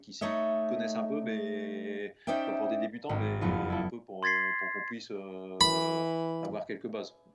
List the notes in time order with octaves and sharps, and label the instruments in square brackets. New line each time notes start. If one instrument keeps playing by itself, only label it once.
[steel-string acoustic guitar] A3 D#4 C#5 D#5 E5
C#4 D#4 C5 D5 E5 G5
[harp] G#1
F#1 F2 B3 F4
E4 A4
[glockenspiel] C6 G#6 A6 B6 C7
[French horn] E3 [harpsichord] B5